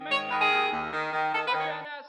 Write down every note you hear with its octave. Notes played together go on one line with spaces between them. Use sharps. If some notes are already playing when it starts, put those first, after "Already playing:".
Already playing: D#3
G#2 C#5
D#3 B4
G#4
D#2
D#2
D#3
D#3
D#3 A4
B4
D#3
C#5